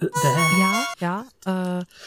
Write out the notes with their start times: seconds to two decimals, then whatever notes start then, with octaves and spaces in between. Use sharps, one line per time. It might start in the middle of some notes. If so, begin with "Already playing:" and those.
0.15 B4
0.38 C#6
0.72 F5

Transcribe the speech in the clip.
äh, ja, ja, äh,